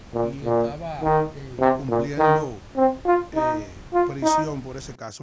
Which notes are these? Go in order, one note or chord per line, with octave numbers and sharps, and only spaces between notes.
A#2
A#2
D#3
C3
A#2
D#3
C4
F4
D#4
F4
D#4